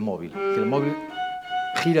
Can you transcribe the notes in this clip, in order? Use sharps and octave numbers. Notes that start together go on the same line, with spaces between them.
G3
D#4
F#5
F#5